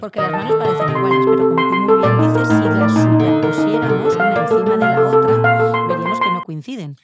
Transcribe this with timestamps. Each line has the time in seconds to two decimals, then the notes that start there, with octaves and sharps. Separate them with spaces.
0.18 D#3 D#5
0.34 A5
0.42 D#3
0.50 A4
0.65 D3 A4
0.80 D#5
0.88 C3
0.95 C6
1.11 C6
1.27 A4
1.41 A4
1.58 C6
1.72 C6
1.88 A4
2.03 A#2 D5
2.19 D#4
2.35 A#4
2.50 A2 D#4
2.65 A#4
2.81 D5
2.96 A#2 D#4
3.12 D#4
3.20 D3
3.28 D#4
3.43 D3 A#4
3.58 D#4
3.74 A#4
3.82 C3
3.88 D3 A4
4.05 A4
4.12 F3
4.20 F5
4.36 A#3 D5
4.50 A#3 A4
4.66 A3 A4
4.81 C3 F5
4.97 A4
5.13 A4
5.28 A#2 A4
5.44 F5
5.60 A4
5.74 C6
5.90 C5
6.06 C6
6.21 C6